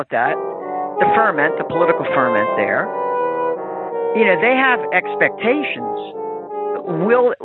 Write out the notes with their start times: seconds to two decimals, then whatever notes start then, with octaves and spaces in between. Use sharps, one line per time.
0.22 F#2 C#3 E3 G#3 G4
0.59 G2 D3 F#3 F#4
0.96 G#2 E3 G3 G#4
1.32 D2 C3 D#3 G3 A#4
1.69 F2 C3 E3 G3 B4
2.07 F2 D3 F3 C5
2.43 F2 C3 E3 G3
2.80 F#2 D3 G3 B4
3.16 E2 C3 E3
3.54 C2 C3 D#3 F#3
3.90 C2 B2 F#3 A#4
4.28 A2 E3 G3
4.64 F#2 D3 G3 A4
5.01 G2 D3 G3 G#4
5.37 C#2 C3 E3 G3 G4
5.74 G#2 D#3 G3 G#4
6.11 G2 D3 F3 G#3 A4
6.48 D2 D3 G3 G#4
6.85 D#2 D#3 G3 G4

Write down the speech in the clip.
it that, the ferment, the political ferment there, you know, they have expectations. Will